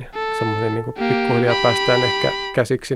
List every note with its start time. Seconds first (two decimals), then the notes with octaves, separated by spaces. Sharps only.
0.15 A4
0.98 A#3 G4
1.46 G4 B5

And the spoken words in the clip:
Ja semmoisen niin pikkuhiljaa päästään ehkä käsiksi